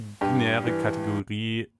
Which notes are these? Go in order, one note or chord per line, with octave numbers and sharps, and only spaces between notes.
G2 G4
E3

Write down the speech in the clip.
binäre Kategorie